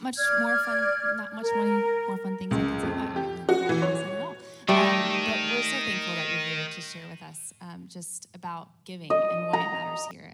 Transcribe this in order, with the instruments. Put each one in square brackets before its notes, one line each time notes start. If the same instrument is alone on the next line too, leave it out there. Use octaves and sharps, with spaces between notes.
[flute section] D5 F6 G#6
A#4
[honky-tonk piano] C#2
F2
G4
F#4
E3
C#5
[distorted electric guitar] D#3 [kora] G3 A3
[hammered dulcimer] D#5
A#5